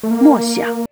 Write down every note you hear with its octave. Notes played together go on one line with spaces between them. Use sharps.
A3
A#3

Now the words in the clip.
默想、